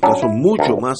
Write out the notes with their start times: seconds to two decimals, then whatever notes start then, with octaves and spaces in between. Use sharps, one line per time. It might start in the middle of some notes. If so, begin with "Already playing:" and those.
0.03 F#3 C#4 D4
0.22 E4
0.59 D2 A#4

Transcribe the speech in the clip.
caso mucho más